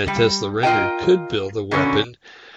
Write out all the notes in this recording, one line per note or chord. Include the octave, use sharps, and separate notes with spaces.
G3
F4 A#4 D#5 G5
B2 D3 A#3 C#4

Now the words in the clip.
that Tesla rendered could build a weapon,